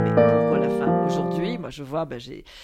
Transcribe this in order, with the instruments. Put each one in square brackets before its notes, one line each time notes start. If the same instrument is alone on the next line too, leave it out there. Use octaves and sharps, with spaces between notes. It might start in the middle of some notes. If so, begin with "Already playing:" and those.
Already playing: [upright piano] A2 E3
A#3 D5
G3
F3